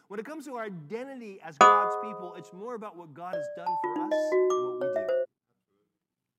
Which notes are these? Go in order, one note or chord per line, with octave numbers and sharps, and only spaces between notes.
G#4 C5 D#5 F#5 B5 D#6
D5
A5
F4
D#4
D#5
F#4
D6
C#5
E5
C5